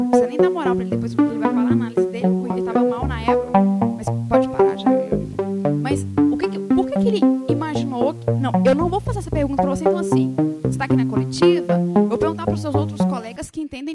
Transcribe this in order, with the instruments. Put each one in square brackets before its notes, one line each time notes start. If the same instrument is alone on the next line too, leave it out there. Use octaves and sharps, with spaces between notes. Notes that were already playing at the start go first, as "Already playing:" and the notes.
Already playing: [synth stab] B3
B3
F#3
F#3
A#2
D4
B3
A#2
F#3
F#3
F#3
B3
D2
B3
G3
A#2
A#2
C4
G3
C4
G#1
G3
D3
G2
D3
G3
C4
G3
C4
A#2
A#2
A#2
A#2
F#3
A#1
A#1
A#1
F#3
G3
C3
D#3
C2
C3
C3
F3
F3
G#3
G#2
G#2
G#2
F#3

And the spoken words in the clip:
Não precisa nem dar moral para ele depois sobre o que é, ele vai é, falar, a análise dele, porque ele estava mal na época, mas pode parar já. Mas o que, que por que, que ele imaginou... Que, não, eu não vou fazer essa pergunta para você, então assim, você está aqui na coletiva, eu vou perguntar para os seus outros colegas que entendem